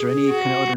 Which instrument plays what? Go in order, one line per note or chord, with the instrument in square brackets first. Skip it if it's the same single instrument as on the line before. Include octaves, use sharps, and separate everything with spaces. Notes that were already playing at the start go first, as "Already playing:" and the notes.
Already playing: [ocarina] G#4
[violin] F#4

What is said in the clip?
there any kind of other